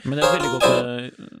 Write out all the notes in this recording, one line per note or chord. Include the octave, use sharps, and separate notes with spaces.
G#4 A#4 C5 C#5 F5
F4 A#4
B1 E4 C5 D5 D#5 G#5